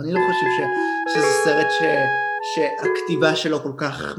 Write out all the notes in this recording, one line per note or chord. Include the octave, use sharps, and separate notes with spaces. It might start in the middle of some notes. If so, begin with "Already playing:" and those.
F#4 A5
F#4
G#5
E4
B4 G#5
A4
G#4 B4
G#5
G#5
A5
G#4
F#4 A4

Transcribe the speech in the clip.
אני לא חושב ש, שזה סרט ש, שהכתיבה שלו כל כך